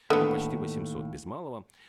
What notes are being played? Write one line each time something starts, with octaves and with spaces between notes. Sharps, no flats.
D#2 A2 D3 B3 A4